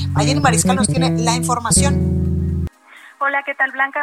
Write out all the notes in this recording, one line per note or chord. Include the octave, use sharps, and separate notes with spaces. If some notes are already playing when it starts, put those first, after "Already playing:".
Already playing: F#2 C#3
D3
D3
E3
F#3
G#3
D3
E3
E3
E2 C#3 F#3